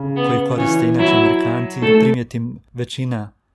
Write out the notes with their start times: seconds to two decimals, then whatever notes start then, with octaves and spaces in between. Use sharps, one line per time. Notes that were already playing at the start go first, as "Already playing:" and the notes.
Already playing: C#3
0.16 B3
0.58 E3 C#4
0.99 F#3 E4
1.82 A3 A4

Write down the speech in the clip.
koji koriste inače Amerikanci i primijetim većina